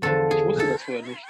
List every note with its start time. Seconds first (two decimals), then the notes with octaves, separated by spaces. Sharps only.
0.02 E2 D3 F3 A4
0.31 G#4
0.60 A4